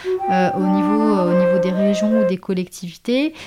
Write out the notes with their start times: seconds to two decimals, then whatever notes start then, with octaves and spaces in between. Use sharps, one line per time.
0.05 F#4
0.19 G5
0.57 D4
1.26 C5
1.74 D#5
2.10 C5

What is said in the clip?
au, niveau, au niveau des régions ou des collectivités.